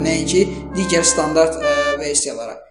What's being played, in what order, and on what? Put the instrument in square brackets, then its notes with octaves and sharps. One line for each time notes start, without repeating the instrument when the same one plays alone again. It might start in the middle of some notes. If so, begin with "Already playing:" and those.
Already playing: [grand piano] C#2 C#3 F3 A3 D4
[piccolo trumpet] C5
D5